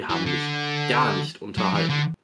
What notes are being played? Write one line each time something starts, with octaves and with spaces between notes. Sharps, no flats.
E3
D3
F#3
E3
D3